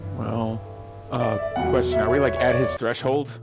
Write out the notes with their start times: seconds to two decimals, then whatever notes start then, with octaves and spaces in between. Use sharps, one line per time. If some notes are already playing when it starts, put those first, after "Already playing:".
Already playing: G2 E3
1.20 D5
1.38 E5
1.56 E2 B2 F#3 F#5
1.92 E5
2.10 C#5
2.37 C#5
2.50 D5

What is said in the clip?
Well, uh, question: Are we like at his threshold?